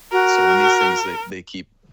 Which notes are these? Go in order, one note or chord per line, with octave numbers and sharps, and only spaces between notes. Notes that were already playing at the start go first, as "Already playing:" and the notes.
F#4 A#4